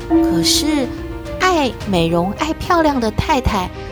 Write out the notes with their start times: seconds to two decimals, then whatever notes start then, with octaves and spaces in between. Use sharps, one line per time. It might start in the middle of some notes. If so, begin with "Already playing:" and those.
0.10 E4 F5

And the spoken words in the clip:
可是爱美容、爱漂亮的太太，